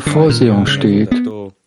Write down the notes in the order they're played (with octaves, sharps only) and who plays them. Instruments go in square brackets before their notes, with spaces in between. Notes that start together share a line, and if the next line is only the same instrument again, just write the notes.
[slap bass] D3
A#2
C#3
B3